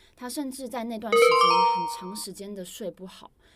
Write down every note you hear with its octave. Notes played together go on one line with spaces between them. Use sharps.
A#4
B4
C6
D6
A#5